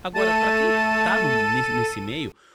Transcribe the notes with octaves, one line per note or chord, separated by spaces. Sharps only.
A3 A4 A5 D#7